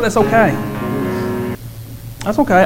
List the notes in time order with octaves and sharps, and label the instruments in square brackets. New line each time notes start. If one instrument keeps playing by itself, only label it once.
[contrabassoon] G#2 [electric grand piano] C#3
[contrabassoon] G#2
A2
[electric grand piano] G#2
[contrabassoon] G#2
[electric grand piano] G#2
[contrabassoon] B2
C#3
[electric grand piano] F#2 [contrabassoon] B2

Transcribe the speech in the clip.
That's okay. That's okay.